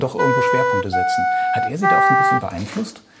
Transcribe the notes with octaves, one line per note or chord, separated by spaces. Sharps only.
B4
F#5
G4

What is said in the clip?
doch irgendwo Schwerpunkte setzen. Hat er Sie da auch ein bisschen beeinflusst?